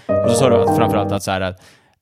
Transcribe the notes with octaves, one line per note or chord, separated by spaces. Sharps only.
G2 D#5
A#3 D5
G#4
G2
A#4
D#3 G5
G2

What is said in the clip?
Och så sa du att framförallt att, så här, att,